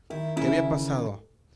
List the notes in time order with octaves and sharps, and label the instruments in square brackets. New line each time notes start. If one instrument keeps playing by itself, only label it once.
[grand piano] D#3 [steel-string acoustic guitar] E4
[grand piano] C#3 E3 [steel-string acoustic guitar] E4